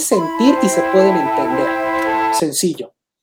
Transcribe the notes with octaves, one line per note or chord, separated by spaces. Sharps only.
C6
E4 B5
A5
C5
G5
E4
G5
A4
E4
C5
E4
A4